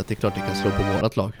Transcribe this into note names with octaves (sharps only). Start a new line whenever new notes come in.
G2 G3 G5
D#5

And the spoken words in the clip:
att det är klart det kan slå på vårat lag.